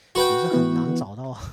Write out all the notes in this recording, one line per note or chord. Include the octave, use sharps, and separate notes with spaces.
F#4 B4 G5
E3 B3 E4